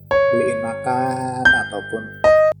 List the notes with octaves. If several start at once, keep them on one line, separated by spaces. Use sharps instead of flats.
C#5
G6
D#5